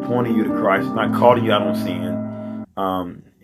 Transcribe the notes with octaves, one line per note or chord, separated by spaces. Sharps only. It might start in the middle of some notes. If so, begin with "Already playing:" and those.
Already playing: C3 G3 D4
A#3
D4
C3
A2
A2
D#4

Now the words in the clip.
pointing you to Christ, is not calling you out on sin, um,